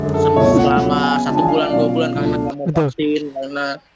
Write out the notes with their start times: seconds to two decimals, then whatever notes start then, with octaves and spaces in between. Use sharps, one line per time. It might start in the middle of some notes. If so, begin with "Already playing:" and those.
Already playing: F#2 D3 G#3
0.14 A4
0.36 C#2 B2 A3 F4 C#5
0.59 F#5
0.81 C#3 F#3 B3
1.03 G#5
1.26 C#3 G#3 D4 F4 A5
1.37 G#5
1.48 F5
1.60 D5
1.70 B2 F#3 C#4 F4 F5
2.15 C#2 B2 A3 D4 F4